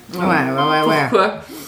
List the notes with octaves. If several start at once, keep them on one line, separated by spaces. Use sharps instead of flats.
C4 E4 A#4
C6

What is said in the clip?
Ouais, ouais, ouais, ouais. Pourquoi?